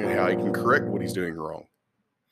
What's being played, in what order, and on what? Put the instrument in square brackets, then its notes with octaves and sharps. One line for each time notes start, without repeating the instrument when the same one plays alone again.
[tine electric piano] G2 A#2 F3 A#3 B3